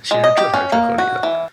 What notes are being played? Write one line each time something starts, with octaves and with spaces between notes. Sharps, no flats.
G#3
D#5
G4
C#4
A#3
F#4
E3